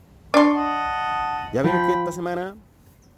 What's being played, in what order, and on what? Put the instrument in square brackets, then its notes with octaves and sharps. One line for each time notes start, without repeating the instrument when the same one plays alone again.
[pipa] D4 C6 [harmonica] C#6
[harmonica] D#5 F#5 A5
[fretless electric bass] F3 [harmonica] G5 B5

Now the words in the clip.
ya vimos que esta semana,